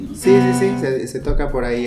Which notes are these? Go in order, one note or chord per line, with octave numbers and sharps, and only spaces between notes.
C3 B3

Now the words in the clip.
¿no? Sí, sí, sí, se, toca por ahí.